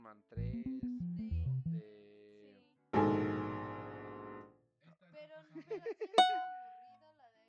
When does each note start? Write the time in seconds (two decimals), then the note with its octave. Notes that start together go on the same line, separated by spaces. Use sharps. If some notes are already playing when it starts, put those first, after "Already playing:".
0.37 A1
0.53 A#3
0.66 C4
0.83 B3
1.00 F3
1.19 A3
1.31 E2
1.46 C3
1.66 E3
2.93 A#1 G#2 B2 D#3 A4 G#5
6.18 F#5